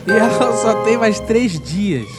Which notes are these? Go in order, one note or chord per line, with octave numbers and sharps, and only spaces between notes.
G#3 G4 G#4 C5 D#5 G6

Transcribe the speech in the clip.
E ela só tem mais três dias.